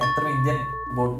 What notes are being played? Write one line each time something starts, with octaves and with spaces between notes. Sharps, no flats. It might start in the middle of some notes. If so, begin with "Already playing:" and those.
C#6 A6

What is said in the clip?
ඇතරම ඉන්දියන් බොඩ්